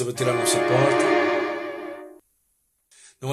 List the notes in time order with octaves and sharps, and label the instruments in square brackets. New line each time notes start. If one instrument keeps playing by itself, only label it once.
[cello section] D#4 F4 F#4 G#4 D5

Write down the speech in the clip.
a bater à nossa porta. Não